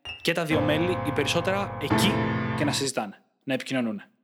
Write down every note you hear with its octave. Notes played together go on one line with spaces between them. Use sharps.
E7 F7
G1 A#2 C4
A#1 F2 A2 C3 E3 A3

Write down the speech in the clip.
και τα δύο μέλη οι περισσότερα εκεί και να συζητάνε, να επικοινωνούν.